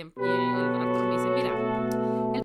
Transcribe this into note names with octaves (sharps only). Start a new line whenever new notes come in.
B2 F#3 B3 G4 B4
F#4 A4
B2 A3